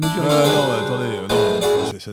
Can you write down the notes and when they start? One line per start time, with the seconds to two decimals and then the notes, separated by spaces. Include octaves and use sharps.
0.02 D4 E4 D5
0.29 A#3 C#4 E4 F4
0.44 F#3 G3 D4 G#4 B4 C5
1.30 A2 E3 F3 G#3 B3
1.61 E4 F#4 G#4 D5
1.75 F#2 A2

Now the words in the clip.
mesure Euh, extrême. non, mais attendez, non, ça